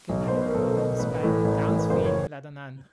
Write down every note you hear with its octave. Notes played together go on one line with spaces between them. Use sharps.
B1
C5
B2 B4
A#4
B1 A4
B2
A1 B4
A2 E3
A1
A2 E3
B4
F#1 C5
C#5